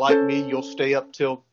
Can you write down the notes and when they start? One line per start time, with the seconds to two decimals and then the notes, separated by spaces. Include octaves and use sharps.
0.08 C#4 A4 C5